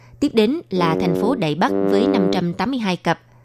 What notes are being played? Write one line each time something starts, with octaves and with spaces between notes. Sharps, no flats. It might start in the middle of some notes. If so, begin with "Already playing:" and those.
F#2
G2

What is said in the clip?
Tiếp đến là thành phố Đại Bắc với 582 cặp,